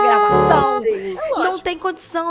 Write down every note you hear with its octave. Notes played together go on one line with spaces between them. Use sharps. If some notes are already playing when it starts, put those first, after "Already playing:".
Already playing: G#4
D2 D3 F#3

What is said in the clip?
gravação. sim. Não tem condição